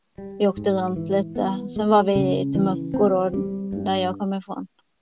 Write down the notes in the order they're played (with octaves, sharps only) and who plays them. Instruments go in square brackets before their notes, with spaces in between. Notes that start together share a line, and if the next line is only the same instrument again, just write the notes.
[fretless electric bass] G3
G#2
E3
B3
G#3
C#3
E3
C4
G3
G2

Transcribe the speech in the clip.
vi åkte runt lite. Sen var vi i Temuco då, där jag kommer ifrån.